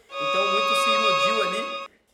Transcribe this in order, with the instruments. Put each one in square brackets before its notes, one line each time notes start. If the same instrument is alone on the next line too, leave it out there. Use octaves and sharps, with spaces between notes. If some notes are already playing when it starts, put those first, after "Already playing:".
[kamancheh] C#5 D#6